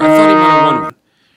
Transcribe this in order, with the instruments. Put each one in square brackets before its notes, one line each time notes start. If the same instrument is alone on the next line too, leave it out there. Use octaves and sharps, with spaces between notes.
[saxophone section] D#3 D#4